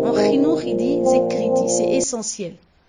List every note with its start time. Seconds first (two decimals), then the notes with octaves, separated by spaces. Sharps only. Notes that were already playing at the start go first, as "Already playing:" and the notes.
Already playing: C3 D#3
0.17 G#3
0.60 A#2 F3
1.05 C4
1.48 C4